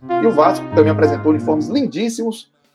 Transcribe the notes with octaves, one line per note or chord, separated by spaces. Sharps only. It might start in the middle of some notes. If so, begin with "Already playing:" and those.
Already playing: C3
F4
D#4
G#2 D#4
F4
A#2
A#2